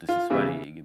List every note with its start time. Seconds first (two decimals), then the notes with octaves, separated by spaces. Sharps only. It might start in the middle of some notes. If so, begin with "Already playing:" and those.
0.09 F4
0.30 E2 C#3 E3 G3 E4